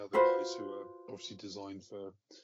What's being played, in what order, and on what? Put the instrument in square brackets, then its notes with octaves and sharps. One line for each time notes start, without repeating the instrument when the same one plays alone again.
[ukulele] F4 F#4 B4 C5